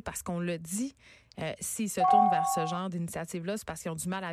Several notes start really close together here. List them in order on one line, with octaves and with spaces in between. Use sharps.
F#5 C#6 G5